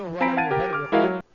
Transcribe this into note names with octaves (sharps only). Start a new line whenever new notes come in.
C4 G#5 A#5 B5 B6 D7
F5 F#5 A5 G#6 A6 D#7
G4 A#4 G5
D6 F6
G#3 E4 F#4 A#4 D#5 F5
F#3